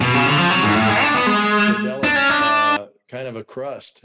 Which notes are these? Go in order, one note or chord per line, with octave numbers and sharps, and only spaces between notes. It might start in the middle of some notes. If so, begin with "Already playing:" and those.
B2
C#3
D3
F3
F#3
G#2
A2
G#3
D4
B3
G#3
D4
C#4
D4